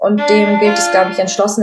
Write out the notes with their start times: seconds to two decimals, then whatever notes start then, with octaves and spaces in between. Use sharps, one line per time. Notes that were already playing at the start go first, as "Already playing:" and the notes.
0.18 D4
0.64 F4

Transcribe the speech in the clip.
und dem gilt es, glaube ich, entschlossen